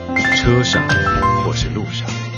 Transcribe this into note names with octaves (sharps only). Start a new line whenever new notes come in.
C4
C7
A6
C4 C7
C4
D3 A6
G6
G2
E6
G2
C6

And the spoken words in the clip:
车上或是路上，